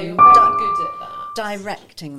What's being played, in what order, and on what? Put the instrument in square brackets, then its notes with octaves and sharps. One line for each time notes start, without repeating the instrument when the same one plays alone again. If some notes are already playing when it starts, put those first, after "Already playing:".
[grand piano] D6